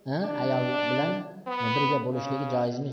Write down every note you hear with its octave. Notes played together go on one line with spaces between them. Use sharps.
D4
B3
C#3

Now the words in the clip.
ayol bilan birga bo'lishligi joizmi